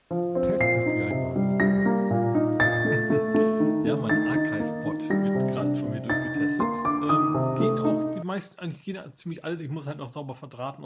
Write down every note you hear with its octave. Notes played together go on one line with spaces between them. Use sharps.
F3
C4
A#2 C7
D#4
C3
G3
G3 A#6
A#3
A#2
D#4
A#2 A6
A3
A3
A3
D#3
A3
D#3 A6
D#4
A#3
D#3
G3 A#6
C3
D4
C3
D#4 A6
D3
A#3 C6
D3 D6
D#3 D#6
C3
A3
D#4